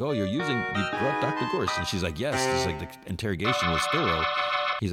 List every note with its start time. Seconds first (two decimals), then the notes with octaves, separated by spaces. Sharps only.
0.09 D5
0.40 F#4 A#4
0.75 D#5 G5 E6 F6
0.93 D#4 F#4 G#4 B4 G#5
1.36 A5 C6
1.68 D#5 G5 B5 D#6 E6 G6
2.32 C3
3.45 D5 F#5 C6 C#6 D#6 E6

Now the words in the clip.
"Oh, you're using you brought Dr. Gorst," and she's like, "Yes." He's like, "The interrogation was thorough." He's